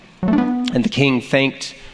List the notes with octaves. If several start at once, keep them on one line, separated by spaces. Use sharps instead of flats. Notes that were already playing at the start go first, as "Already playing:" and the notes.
F#3
A3
D4
B3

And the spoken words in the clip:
And the king thanked